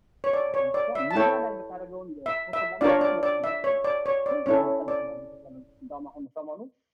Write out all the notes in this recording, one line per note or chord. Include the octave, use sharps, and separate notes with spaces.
C#5
D5
C#5
D5
E5
A5
E4 A4 C#5 G5
E5
E5
D4 F4 A#4 C#5 D5
D5
D5
E5
C#5
D5
C#5
D5
C#4 E4 A4 C#5
D5